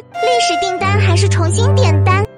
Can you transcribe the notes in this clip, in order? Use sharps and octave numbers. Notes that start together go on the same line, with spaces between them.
F5
G2
G2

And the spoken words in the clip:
历史订单还是重新点单？